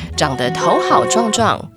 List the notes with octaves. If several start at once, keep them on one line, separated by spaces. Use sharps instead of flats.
F#4
C5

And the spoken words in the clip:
长得头好壮壮。